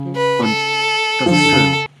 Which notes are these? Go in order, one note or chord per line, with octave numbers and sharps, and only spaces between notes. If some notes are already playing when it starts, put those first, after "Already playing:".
Already playing: C#3
B4
A4
F3
D3 A4
D3
C#3